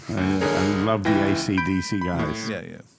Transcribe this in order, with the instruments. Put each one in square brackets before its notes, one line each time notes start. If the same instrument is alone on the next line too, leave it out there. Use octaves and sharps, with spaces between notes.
[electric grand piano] D2
B1 D3 G#4 A#4 C#5
C#2 E3 E4 G5 A#6
B5 G6 D7
B5
A2